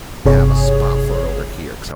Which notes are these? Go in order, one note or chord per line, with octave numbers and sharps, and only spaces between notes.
G1 C3 G#4 C#5